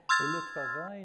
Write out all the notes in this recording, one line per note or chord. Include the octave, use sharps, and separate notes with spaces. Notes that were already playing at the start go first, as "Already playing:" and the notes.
C6 E6 F6 G#6 A6